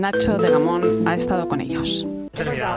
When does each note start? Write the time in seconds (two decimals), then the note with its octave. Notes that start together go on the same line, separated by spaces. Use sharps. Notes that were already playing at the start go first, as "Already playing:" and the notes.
0.13 A2 B4
0.30 F3
0.39 A4
0.47 B3 B4
0.65 F4
0.82 A2 A4
1.00 F3
1.17 B3
1.34 F4
1.52 C3
1.69 E3
1.86 G3
2.04 D4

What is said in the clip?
Nacho de Gamón ha estado con ellos.